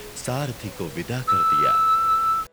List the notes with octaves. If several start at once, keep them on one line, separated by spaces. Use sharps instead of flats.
E6